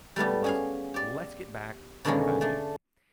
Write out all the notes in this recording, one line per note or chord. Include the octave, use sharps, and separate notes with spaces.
G3 A3 B3 G4
C#4 G#4 F5
G4 D5
B2 D3 D#3 G#3 A#3 C#4
A3 D4